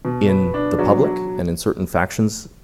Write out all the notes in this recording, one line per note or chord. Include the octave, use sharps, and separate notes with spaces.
B2
B3
D4
F#3
F#3